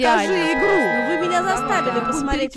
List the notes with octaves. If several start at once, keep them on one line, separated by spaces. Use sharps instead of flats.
A#4 C5 D#5 G5 G#5 B5
F2 D3 E3 A#3 E6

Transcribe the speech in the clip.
идеально игру. Ну, вы меня Давай, заставили да. посмотреть.